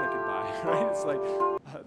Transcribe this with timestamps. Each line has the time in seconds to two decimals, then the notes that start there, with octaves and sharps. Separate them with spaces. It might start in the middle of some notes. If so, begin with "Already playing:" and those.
Already playing: A3 E4 F4 G4 A4
0.67 G3 D4 F4
1.40 F4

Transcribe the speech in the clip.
I could buy, right? It's like uh,